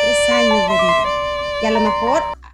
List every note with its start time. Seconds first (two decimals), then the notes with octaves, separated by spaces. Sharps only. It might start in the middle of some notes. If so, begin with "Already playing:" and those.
Already playing: D5 A#5
0.31 C6
0.51 A5
0.70 E5 C6
0.79 D6
0.89 C6
1.09 D5
1.75 A#5
1.87 C6
2.07 A#5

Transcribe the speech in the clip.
tres años de vida. Y a lo mejor